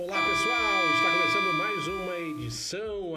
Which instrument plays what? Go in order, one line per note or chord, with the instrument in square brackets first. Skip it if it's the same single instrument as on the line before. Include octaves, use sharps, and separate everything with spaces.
[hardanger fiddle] E4 D6